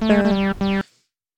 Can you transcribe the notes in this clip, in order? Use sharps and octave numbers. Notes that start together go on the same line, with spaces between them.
A3
A3
G3
G3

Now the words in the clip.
Äh,